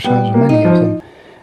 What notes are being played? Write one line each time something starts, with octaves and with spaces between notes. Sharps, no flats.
G3 B3
A#3
D#4
F3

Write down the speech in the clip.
so, so many of them